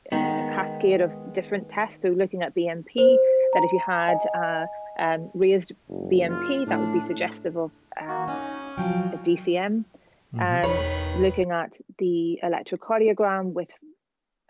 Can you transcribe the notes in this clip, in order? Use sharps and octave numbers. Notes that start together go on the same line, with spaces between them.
D#3 G#3 B3
C5
A#5
D#5 G#5
F#1
F4
A2 D4
A#3 F#4
C#4 D#4
F3 F#3 G5
E1 D#3 B4 C#5 B5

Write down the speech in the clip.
a, cascade of different tests. So looking at BNP, that if you had uh, um, raised BNP, that would be suggestive of um, a DCM. Mm-hmm. Um, looking at the electrocardiogram with